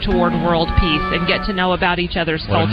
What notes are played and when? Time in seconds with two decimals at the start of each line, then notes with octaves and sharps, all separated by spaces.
0.11 F#3 A#3 G#5
0.69 D5
1.02 A4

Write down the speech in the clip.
toward world peace and get to know about each other's What a culture.